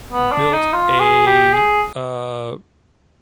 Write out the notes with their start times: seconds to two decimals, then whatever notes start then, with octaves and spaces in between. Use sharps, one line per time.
0.12 B3
0.32 D4
0.53 D#4
0.73 F4
1.00 G#4
1.26 G4
1.53 G#4